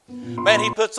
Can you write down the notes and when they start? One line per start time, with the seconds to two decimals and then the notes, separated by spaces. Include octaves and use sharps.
0.08 B3
0.22 A#2
0.37 A#2 C6
0.47 B5
0.52 B3 C6